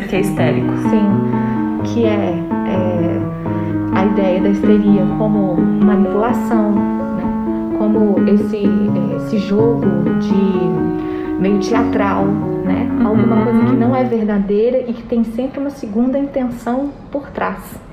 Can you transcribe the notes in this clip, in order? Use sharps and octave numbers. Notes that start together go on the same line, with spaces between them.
D#3
B2
D#4
A3
B2
A3
D#4
G#2
E4
E4
A3
G#2
E4
E3
G#2
D#4
A3
D#4
D#4
G#3
D#3
D#3
D#3
G#3
F#4
C#4
A3
E4
A3
C#4
A3
E4
E4
G#3
G#3
G#3
G#3
C#3
C#4
C#4
C#3
G#3
G#3
A3
F#4
D#4
F#4
D#4
F#4
F#2
F#2
D#3
F#3
F#2
F#2
B2
A3
B2
B2